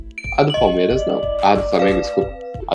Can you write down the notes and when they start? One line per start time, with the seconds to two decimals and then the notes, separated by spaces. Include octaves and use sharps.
0.18 D7
0.50 D#5 F#7
0.93 D5
1.79 B4 F5